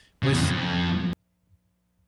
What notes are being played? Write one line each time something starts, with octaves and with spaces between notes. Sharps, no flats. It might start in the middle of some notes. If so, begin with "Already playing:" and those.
C#3
E2
F2